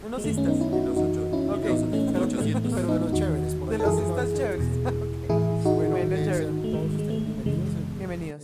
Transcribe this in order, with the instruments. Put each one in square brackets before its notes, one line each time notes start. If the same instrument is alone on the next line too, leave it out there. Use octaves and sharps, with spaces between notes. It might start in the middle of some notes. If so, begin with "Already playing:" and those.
[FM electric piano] G#3
F#2 D#3 A3
C#4
B3 D#4
E4
D#4 F#4
F#2 E3 D#4 F#4
C#4 E4
E4
A2 E3 B3 D#4
A3 C#4
G#3 B3
A2 E3 A3
G#3 B3
B3 D#4
E2 D#3 D#4 F#4
A4
F#2 E3 E4 G#4
E2 B2
A2 E3 E4 G#4
D#4 F#4
G#2 D#3
A3
G#2 D#3 G#3
G#3
A3
F#2 C#3 E3 G#3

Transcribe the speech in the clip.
Unos cistas. Mil los ocho- Ok. mil los ochocientos. Pero de los chéveres, por De allá los en cistas 1900, chéveres. sí. Bueno, Bueno, eh, chévere. sean todos ustedes bienvenidos. En- Bienvenidos.